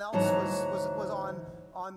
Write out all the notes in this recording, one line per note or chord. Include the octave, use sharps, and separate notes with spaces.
D2 G#2 E3 F#3 A5 A#5